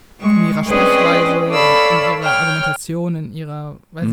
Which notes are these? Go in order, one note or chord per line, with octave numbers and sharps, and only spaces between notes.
G3 G#3 C#6
C4 C#4 G#4 B4 D5 D#5
A4 C#5 D5 F5 B5 E6
C#5 G5 F6